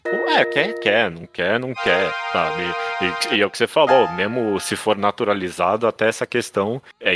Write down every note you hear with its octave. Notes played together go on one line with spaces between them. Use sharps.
F4 A#4 D#5 A#6
A#4 F5 G5 C6 D#6
D#5 F5 G#5 A5